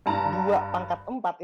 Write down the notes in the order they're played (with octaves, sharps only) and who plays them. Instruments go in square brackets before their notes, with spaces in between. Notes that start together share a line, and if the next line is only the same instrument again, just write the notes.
[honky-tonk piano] G2 A5 A#5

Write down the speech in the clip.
dua pangkat empat